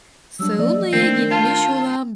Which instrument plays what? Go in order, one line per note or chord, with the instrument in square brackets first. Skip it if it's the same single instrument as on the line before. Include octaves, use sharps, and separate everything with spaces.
[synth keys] F#3 G3 D4 [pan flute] E6
[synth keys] F3 A#3 D#5 [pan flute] D5
[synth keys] D#3 A3 D4 [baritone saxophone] C4 [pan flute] A#4
[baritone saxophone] F4 [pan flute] A5